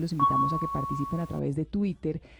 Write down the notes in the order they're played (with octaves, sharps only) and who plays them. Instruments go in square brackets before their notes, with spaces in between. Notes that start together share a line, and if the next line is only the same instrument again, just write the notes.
[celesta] C#6